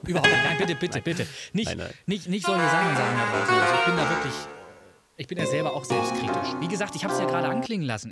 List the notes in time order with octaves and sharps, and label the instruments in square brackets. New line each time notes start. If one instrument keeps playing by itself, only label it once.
[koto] G#4
[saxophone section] F4
E3
G3
G#2
G#3
G2
F#4
F3
A#4
D2
[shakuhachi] F#4 [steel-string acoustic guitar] C5
[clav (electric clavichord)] A#3 [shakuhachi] C4 [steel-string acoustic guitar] F#4 G#5
[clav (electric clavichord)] F#2 C3 F4 [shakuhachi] D4
[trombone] C3 [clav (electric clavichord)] F4 G4 B4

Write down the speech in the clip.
Überhaupt nicht. Nein, bitte, bitte, Nein. bitte. Nicht, Nein, nein. Nicht, nicht solche Sachen sagen da draußen oder so. Ich bin da wirklich, äh, ich bin ja selber auch selbstkritisch. Wie gesagt, ich habe es ja gerade anklingen lassen.